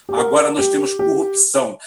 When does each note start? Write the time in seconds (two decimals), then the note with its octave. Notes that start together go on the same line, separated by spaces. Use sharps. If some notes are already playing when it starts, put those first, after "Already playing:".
0.09 G4
0.17 A#4
0.59 G4
0.99 G4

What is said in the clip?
Agora nós temos corrupção.